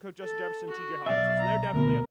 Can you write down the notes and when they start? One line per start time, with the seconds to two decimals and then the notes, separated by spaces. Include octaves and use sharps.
0.20 A4
0.67 F#4
1.06 B1 D5 E5 F5
1.38 A#5
1.73 D2 B2 A#4